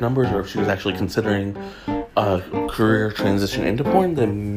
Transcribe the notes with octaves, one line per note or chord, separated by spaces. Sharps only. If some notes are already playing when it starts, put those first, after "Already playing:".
F#2
D3 G3 B3
F#2
D3 G3 B3
G3
A#3 D4
G3
A#3 D4
C3
F3 A3 C4 D#4
C3
F3 A3 C4 D#4
A#2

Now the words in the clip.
numbers or if she was actually considering a career transition into porn, then